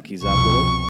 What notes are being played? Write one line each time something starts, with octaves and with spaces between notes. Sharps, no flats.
C2 F2 B2 C#6